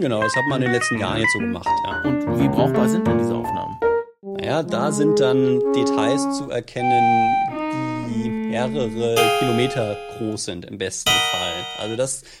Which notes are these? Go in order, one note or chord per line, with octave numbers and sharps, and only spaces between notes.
C5
A#5
C#3
F#4
D#5
A2
D2
B5
A#3
A#5
F#6
D4
A#2
C#2
C3
A3
A#2
A5
A#4
G3
F3 G#3
G#4
C#4
G5
D#4
A3
G#4 F5 G5
A#4 D#5 F#5 B5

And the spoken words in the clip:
genau, das hat man in den letzten Jahren jetzt so gemacht, ja. Und wie brauchbar sind denn diese Aufnahmen? Naja, da sind dann Details zu erkennen, die mehrere Kilometer groß sind im besten Fall. Also das,